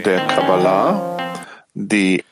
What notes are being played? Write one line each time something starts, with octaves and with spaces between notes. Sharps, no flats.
D#3 C4
C4
C#4
D#3
F3
C4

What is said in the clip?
der Kabbalah die